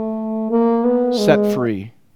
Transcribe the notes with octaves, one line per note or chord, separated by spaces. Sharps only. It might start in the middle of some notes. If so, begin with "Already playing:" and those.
Already playing: A3
A#3
B3
G#3